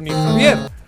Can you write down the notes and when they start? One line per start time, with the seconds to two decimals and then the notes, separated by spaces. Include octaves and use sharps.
0.09 D#3 C4
0.27 A3
0.43 C#3